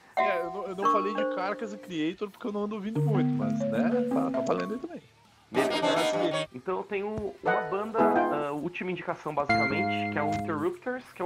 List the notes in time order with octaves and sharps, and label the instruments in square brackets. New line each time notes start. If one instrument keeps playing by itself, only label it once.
[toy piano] F#4 E5 F#5
D4 A#4 C#6
D4 C5
[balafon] D3
B3
A3
C#5
A#3
B4
C4
E5
C#6
[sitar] F#2 D#4 G4
A#3 B3 D#4
C#3 C4 D4
A#3 B3 D#4
G2
D#3 C#5
[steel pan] A4 B4 D#5 F#5
G#3 B3 E4 G#4 B4
D#4 F4 G5
[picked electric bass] A2 [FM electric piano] F5 C7
[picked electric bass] G#2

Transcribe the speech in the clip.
É, eu não, eu não falei de Carcas e Creator porque eu não ando ouvindo muito, mas, né, tá, tá valendo aí também. Beleza. Vai lá seguir. Então eu tenho uma banda, ah, última indicação basicamente, que é o Interrupters, que é